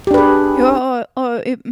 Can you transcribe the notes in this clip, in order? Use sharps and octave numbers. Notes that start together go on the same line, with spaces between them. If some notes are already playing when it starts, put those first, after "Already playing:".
D4 G4 G#4 B4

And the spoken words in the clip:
Ja, och, och,